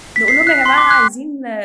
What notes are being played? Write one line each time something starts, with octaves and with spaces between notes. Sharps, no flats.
B6
C7
F#6
C6
D6
F#6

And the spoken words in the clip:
نقول لهم يا جماعة عايزين